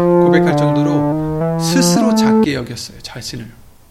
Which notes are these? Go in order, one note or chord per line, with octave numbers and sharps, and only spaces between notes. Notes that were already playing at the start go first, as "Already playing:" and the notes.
Already playing: F3
D3
D#3
E3
F3
A#3
A3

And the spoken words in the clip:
고백할 정도로 스스로 작게 여겼어요 자신을.